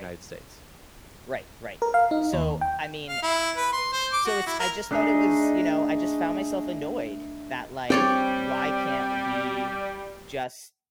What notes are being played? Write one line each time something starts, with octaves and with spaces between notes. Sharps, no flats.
A#4
F5
D#4
D#2
G5
F5
E4
B4
C6
C5
D6
F#4
E4
A#4
A3 D4 D#4 G#4
G3 C4 C#5 D5 G5